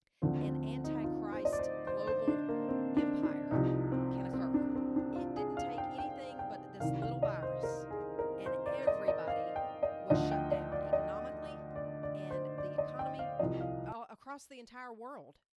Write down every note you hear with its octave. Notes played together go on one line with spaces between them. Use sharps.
D2 D3 F3 C4
C4
D#4
F4
C5
D#5
D5
C5
C5
C5
D4
A#3
C4
D4
D4
C2 C3 F3 D#4
C4
C4
D4
C4
D4
F4
G#4
F5
G5
G5
G5
C2 C3 D#3 F5
F5
D#5
C5
A#4
G#4
A#4
C5
D5
D#5
D#5
F5
G5
D#5
D2 D3 F3 D#5
G5
D#5
D5
D#5
D5
D5
C5
D5
D#5
G5
F5
C2 C3 F3 D#5
F5